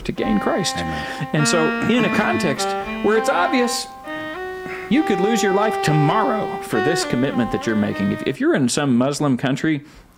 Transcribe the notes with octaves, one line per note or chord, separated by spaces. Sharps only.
C4
A#3
A3
G3
A3
C4
D#4
F#4
G4
F#4
D4
C4
D4
D#4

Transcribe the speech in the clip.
to gain Christ. Amen. And so, in a context where it's obvious, you could lose your life tomorrow for this commitment that you're making. If, if you're in some Muslim country